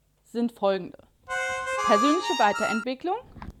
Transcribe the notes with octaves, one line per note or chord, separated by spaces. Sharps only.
C5 F#5
C5
G#4 D6
A#5
E6 F6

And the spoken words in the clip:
sind folgende. Persönliche Weiterentwicklung,